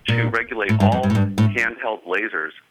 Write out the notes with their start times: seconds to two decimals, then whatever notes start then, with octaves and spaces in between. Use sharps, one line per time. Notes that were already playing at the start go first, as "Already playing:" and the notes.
0.08 A#2
0.69 A2
0.80 G2
0.92 F2
1.03 G2
1.10 A2
1.15 G2
1.38 A2